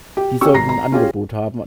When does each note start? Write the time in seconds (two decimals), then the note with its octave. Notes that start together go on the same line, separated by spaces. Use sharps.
0.17 G4
0.41 C#4 G4 C#6 E6
0.54 G#1 A#5 A#6 C7
0.69 A#5
0.92 C#4 F4 G4 G#4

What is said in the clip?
Die sollten ein Angebot haben.